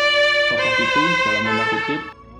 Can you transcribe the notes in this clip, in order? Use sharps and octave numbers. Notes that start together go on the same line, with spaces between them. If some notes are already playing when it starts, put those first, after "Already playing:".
Already playing: D5
C5
A4